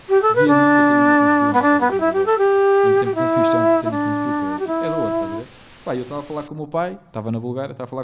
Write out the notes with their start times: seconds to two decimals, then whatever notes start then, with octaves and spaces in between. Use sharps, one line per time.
0.09 G4
0.22 A4
0.35 B4
0.48 D4
1.53 B3
1.62 D4
1.81 B3
1.91 G4
2.00 E4
2.13 G4
2.26 A4
2.38 G4
3.05 G4
3.15 E4
3.84 E4
3.91 D4
4.59 G4
4.67 E4